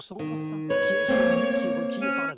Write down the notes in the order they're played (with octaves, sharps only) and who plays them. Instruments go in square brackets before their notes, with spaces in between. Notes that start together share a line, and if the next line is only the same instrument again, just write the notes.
[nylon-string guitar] D#3
[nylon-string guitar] B4 [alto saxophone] C#5
[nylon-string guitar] A#3 C4
[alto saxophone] C#4